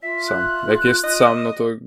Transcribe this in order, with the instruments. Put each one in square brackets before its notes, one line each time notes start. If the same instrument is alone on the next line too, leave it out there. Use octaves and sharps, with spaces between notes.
[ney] F4 [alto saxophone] E5 [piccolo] B6
[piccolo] F#6
[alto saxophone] D#5